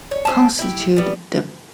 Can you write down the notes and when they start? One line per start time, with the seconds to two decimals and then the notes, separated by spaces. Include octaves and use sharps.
0.11 C#5
0.25 C4 C#4 A5
0.59 E4 G4
0.96 G3 B3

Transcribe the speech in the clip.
constitute the